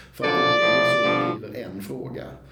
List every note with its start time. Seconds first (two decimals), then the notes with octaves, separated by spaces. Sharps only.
0.22 F#2 D3 F3 D5
0.62 A2 F3
1.01 G2 D3 F3